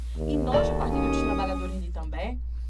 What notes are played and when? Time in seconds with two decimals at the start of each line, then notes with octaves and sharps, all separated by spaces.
0.17 D#2
0.52 F#4 A4 D5
0.90 C#4 D#6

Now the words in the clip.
E nós, do Partido dos Trabalhadores de Itambé,